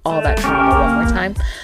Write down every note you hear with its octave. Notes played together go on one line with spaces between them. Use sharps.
A3
C#4 G4 A#4
A#3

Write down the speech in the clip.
all that trauma one more time.